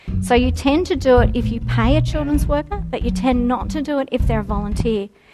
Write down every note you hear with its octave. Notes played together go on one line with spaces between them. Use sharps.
F#2
E2
E2
F#2
A2
A2
B2
B2
D3
C#3
E3
D3
E3
F#3
G3
G3
C#3
E3
E3